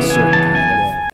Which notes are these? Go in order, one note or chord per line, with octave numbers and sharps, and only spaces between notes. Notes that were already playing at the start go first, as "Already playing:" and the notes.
Already playing: C#3 E3 B3
G#5
A5
G#5